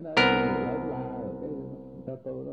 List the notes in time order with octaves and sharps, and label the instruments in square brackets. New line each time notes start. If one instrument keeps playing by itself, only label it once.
[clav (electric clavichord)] C2 B3 A#4